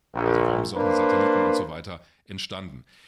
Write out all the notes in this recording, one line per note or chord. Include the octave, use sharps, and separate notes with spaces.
A#1
A#3 D4 B4 C5